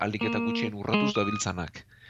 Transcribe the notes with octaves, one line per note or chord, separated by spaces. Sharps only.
A#3
G#3
D#6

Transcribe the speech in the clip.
alik eta gutxien urratuz dabiltzanak.